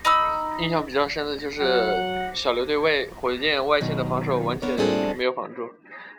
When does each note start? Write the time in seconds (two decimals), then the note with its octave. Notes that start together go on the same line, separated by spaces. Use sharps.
0.05 D#4 B5 E6
1.61 F#3 F#5
3.81 B2 D#3 F#3
4.62 B3 D4 A#4 C#5
4.78 A2 G3 C4 D4 G#4 A4